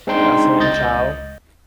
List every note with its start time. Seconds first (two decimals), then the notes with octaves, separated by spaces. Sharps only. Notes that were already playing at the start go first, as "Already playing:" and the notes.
0.07 G#3 C4 D4 D#4 G5 C6
0.60 C#2 D#5 G6 A6